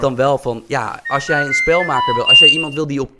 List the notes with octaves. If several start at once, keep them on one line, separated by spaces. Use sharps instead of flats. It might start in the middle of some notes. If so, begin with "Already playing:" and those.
A#6
F#6
C7
A6
B5
F7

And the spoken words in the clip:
dan wel van, ja, als jij een spelmaker wil, als jij iemand wil die op